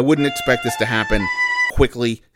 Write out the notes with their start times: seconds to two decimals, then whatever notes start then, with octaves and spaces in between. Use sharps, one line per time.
0.17 F5
0.68 A5
1.20 B5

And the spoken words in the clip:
wouldn't expect this to happen quickly.